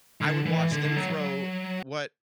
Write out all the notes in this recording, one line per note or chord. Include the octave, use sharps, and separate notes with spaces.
D3
E3
D3
D3
F#3
F#3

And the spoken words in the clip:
i would watch them throw what